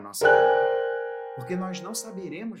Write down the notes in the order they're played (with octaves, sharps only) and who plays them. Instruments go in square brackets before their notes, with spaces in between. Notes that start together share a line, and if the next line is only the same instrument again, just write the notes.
[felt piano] A#4 C5 D5 G5 G#5 F#6